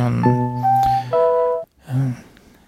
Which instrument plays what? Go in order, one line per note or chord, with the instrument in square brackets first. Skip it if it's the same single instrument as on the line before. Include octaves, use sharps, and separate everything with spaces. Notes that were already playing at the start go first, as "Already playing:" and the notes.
[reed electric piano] B2 A5
[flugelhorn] G5
[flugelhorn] B4 [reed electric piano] E5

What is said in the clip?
Un, eh,